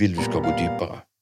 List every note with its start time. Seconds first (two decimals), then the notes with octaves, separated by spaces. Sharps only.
0.17 A#2 G3 B3 A#5
0.44 F5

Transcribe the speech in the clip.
vil du skal gå dypere,